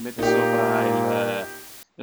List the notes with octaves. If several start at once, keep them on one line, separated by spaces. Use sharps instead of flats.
A#2 D#4 G4